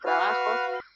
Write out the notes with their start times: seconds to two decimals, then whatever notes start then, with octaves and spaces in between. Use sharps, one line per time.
0.06 F#4 B4 F5